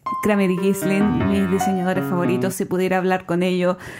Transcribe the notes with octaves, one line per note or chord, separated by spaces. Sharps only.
C6
G3
D#3
E2
F#2
F#5
C#3
B2